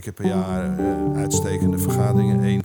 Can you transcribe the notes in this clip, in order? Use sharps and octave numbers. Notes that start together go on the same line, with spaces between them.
F#3 F#4
D2
D4 G4
D3
F#2 A4
F#2
B2 G4
G3